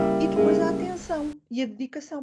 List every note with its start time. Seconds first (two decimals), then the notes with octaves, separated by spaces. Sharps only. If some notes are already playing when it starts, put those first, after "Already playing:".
Already playing: C#3 G3 A#3 E4
0.36 C#3 G3 G#3 A#3 E4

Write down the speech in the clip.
e depois a atenção e a dedicação.